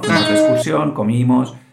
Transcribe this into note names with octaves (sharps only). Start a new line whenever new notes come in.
G#4
E3
D#4